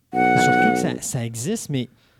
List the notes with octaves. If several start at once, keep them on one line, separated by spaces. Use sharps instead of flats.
B1 F#5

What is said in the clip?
Fait Surtout là- que ça, ça existe, mais